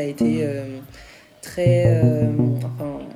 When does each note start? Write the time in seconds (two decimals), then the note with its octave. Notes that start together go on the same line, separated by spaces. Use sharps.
0.21 A#2
1.66 B2
1.85 A#2
2.03 B2
2.22 A#2
2.39 B2